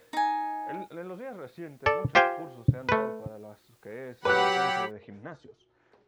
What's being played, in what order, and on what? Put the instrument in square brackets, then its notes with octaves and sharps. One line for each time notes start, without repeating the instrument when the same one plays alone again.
[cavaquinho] D#4 G#5
[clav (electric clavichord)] A4 D5 A5
F4 G4 C5 F5 G5 G#5
A3 B4
[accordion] F#3 G4 [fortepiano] B4 F#6 [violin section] F#5 B5